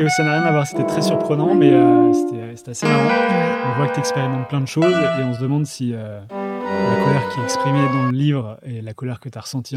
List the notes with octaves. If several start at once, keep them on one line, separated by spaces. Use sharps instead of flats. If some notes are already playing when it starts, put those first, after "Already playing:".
F#5
D#3 E3 F#3 G#3 E4
D4 F4
G#3 A#3
B4 G5
E5 D6 F#6
G3 B3
F#2 G3 B4 A#5
C4 B4
C#5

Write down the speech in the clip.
et ça n'a rien à voir. C'était très surprenant, Ouais. mais euh, c'était c'était assez marrant. Ouais. On voit que tu expérimentes plein de choses Voilà. et on se demande si euh, la colère qui est exprimée dans le livre est la colère que tu as ressentie